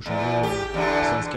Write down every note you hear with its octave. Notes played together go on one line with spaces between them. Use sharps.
E2
G4
E2 D3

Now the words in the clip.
changer, euh, c'est ce qui